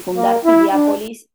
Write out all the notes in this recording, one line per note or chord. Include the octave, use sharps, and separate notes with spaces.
A#3
E4
D4